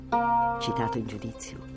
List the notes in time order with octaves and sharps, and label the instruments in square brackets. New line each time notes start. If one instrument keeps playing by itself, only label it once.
[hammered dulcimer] A#3